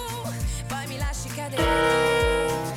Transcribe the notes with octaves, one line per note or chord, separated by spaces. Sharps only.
E3 E4 A#4 D#5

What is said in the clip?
poi mi lasci cadere,